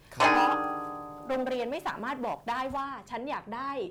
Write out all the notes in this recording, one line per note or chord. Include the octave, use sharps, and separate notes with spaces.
D3 D#3 G3 G#4